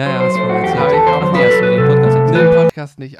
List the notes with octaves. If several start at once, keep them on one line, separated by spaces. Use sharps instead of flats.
F#3 C5
C5
A3 C5
F#4
E2 G4
B4
E2 A4
C5
F#3
B4
F#3 A4
B4
C3 A4
A3
E3 B4